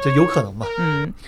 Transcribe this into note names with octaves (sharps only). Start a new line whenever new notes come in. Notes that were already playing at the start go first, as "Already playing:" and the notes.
Already playing: C#5
A#4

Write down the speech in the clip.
这有可能吧？嗯，